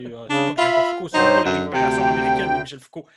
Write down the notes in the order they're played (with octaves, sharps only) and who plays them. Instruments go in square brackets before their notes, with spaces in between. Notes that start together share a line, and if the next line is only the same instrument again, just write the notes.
[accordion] C#3 [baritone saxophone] D4
[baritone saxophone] F4 [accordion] E5 B5
[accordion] G2 F#3 C5 [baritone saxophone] D#4
[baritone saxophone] F#2 [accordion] D3
[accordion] D2 G5 [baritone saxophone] C3